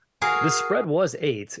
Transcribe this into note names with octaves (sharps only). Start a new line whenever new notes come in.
F#4 G#4 A#4 F5 G#5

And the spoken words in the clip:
The spread was eight.